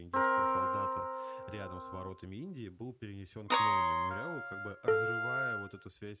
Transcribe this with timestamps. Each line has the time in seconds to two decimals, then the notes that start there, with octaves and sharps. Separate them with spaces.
0.13 C4 A#4
3.50 C#5 A#5 C6 D#6
4.11 F5
4.88 A4 F5